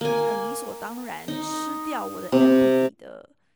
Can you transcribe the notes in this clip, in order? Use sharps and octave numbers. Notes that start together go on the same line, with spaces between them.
A#3 G#5
D#4
C3